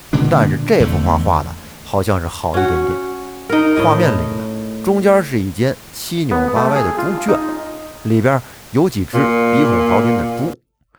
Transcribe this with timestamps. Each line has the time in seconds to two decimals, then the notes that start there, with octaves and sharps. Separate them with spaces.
0.13 A#2 D3 G#3 D4
0.80 E2 D3 A3
2.54 C#4 F#4
3.50 D#4 A#4
3.76 A2 D#4 D#5
6.31 B3
6.56 A3
6.76 G#4
6.99 F4
7.29 D#4
9.14 A#2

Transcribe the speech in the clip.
但是这幅画画的好像是好一点点。画面里呢，中间是一间七扭八歪的猪圈，里边有几只鼻孔朝天的猪。